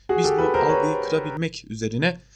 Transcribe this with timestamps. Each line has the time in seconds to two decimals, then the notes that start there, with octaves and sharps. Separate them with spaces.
0.09 F#4 G#4
0.24 G4 A4
0.38 A4 B4
0.54 A#4 C5
0.69 B4 C#5